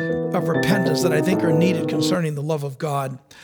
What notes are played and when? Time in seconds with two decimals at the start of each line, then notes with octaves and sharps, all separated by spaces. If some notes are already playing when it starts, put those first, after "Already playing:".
Already playing: E3 A6
0.09 B3
0.24 B3
0.39 E3
0.54 C3 A6
0.70 C3 A6
0.85 C3
1.00 F#3
1.16 D#4
1.32 A2
1.47 B3
1.63 B3
1.78 D#3
1.93 D#3